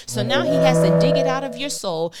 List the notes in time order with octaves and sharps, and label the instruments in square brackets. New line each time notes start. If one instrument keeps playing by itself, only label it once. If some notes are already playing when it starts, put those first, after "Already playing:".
[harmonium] B2
[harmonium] B2 [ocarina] C#5
[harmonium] E3 [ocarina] D#5
[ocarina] D#5
D5
D#5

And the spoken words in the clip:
So now he has to dig it out of your soul.